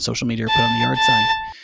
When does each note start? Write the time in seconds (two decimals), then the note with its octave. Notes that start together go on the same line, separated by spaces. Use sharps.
0.48 A5
0.96 A5